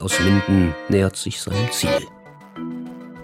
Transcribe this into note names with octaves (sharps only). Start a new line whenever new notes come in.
A#3 D#4 C5
D4 F#4 B4
F#3 B3 D4